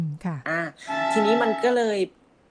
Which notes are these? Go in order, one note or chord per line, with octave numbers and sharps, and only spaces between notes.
C#4 E5 A5